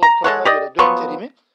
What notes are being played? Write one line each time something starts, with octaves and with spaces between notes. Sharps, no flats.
A#5
G#3 A4 C#5 F#5
G4 D5 D#5
F3 F#3 B3 C#6